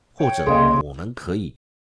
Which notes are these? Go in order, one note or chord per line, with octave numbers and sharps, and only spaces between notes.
C#5 G5
C2 C#3 A#3 G#4 D#5 F5 C6